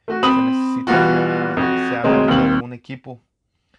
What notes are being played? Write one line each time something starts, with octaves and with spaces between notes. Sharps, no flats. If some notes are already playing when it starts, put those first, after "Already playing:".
A3 F#4
C4 B5 D#6 F#7
E3 G3 B3 F4 F#4
F2 F#4
D2 F#3 G#3 C4
D#2 G3 C4 F#7